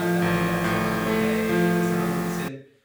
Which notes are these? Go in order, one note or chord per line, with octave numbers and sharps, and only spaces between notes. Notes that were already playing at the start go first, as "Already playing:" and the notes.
Already playing: A2 F3 A3
A1
A2
A3
F3
A1